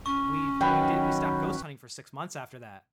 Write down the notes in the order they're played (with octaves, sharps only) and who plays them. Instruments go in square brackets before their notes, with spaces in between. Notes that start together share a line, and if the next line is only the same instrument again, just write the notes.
[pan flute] C#4 [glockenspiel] C#6
[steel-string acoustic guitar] D#3 F#3 [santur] B4 G5